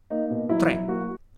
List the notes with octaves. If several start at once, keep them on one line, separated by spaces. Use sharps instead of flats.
A#3 D#4
B2
F#3 E4
F#3
A#3 F#4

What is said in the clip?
tre